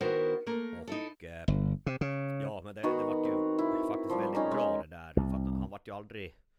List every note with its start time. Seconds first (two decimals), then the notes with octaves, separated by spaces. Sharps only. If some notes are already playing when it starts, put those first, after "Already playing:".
0.01 D#3 B3 E4 F#4 A#4 C5
0.46 A3 A#3 A#4
0.87 D#4 E4 A4
1.48 G1
1.86 C3
2.01 C#3
2.83 D#3 B3 F#4 A#4
3.25 C4
3.59 E4
4.10 F3 G3
4.35 C#4 D#4 G#4 A#5
4.51 G#3
5.17 C2